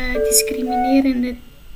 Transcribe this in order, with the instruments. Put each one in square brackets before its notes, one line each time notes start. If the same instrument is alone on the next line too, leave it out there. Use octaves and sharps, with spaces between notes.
[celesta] A4 D5
[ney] F#5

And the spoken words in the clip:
discriminerende